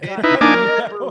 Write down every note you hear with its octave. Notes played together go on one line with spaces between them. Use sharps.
D#4 E4 B4
A#3 D4 D#4 G#5 D6
A#4